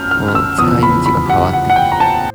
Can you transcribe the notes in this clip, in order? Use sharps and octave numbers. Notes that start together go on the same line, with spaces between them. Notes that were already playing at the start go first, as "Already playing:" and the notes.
Already playing: F#2 F6 G6
F6
F6
E6
E2 C#3 F3 D#6
B5
B5
F#5
F#5
F#5
G5
A#5
A5